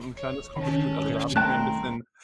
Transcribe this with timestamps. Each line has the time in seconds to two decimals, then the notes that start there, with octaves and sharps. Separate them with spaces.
0.17 C#5
0.56 D#3 C#4 A5
1.36 C2 A3 C4 A#4 G5 A5 F#6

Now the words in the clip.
und ein kleines Krokodil. Also da habe ich mir ein bisschen,